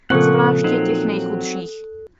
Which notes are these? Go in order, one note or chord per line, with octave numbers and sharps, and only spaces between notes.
A#2 C#3 F3 C4 A4 F#5 C#6 F#6
F#3 C4 D#4